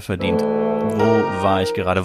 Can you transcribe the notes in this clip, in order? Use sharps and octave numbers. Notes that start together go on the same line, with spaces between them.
D2 G#2 B2 E3 A3
F3 D#4 G4 A#4 A#5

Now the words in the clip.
verdient. Wo war ich gerade?